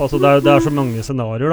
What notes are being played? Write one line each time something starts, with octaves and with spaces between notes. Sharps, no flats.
E4
F#4
E4